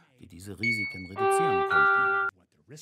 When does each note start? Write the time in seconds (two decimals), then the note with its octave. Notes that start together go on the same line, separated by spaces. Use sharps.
0.63 C#7
1.18 G4
1.71 G4 F6 F#6